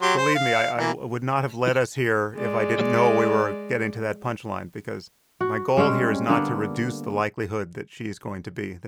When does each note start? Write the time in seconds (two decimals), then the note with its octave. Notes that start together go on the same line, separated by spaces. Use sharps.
0.02 F#3 G4 C6
0.17 C5
0.35 F5
0.78 E3 A#3
2.36 G#3 D5
5.41 F#4
5.77 G3 G#3 C4 C#4
6.28 D3 A#3 B3